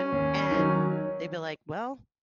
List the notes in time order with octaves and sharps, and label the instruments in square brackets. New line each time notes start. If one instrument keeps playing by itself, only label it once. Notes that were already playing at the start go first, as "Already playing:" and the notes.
Already playing: [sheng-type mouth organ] C#4
[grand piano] D#2
D#3 F#3